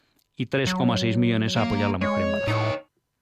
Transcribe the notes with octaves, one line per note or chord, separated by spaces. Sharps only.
F#3
A#3
G#3 C#5
A2 D#4 C#5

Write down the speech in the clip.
y 3,6 millones a apoyar a la mujer embarazada.